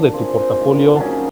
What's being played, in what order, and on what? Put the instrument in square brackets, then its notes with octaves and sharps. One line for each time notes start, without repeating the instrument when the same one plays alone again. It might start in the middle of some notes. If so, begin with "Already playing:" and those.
Already playing: [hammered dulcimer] A#3 [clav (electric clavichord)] D4
[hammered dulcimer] C4 F4 G#4
D#3 G3 A#3
[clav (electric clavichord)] D4
[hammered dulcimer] F#3 A#3 D#4 G#4 [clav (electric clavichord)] C#4